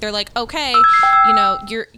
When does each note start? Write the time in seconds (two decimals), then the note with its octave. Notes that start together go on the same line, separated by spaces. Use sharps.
0.74 E6
0.84 G#6
0.94 C7
1.03 G5
1.13 E6